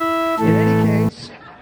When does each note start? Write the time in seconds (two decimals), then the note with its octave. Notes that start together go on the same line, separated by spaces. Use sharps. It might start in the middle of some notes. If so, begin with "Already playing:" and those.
Already playing: E4 E5
0.39 A2 E3 A3 A4